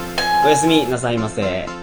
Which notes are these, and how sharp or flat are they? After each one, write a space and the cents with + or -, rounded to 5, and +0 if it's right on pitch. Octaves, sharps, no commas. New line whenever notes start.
G#5 +15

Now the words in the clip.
う。おやすみなさいませ。